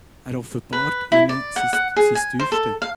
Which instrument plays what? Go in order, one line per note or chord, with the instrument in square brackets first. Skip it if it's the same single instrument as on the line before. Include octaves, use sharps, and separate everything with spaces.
[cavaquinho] B4
E4
D5
F#5
F#5
G#4
G#5
C5
A4
F5